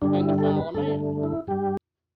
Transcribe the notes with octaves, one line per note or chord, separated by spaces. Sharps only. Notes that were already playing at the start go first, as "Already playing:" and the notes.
G2 D3 G3 D4
E4
A4
B4
G2 D3 A3 A4
E4
G2 G3 G4